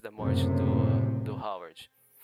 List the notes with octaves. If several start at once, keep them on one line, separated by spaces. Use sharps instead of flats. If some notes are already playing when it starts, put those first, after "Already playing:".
F#1 F#2 A2 C3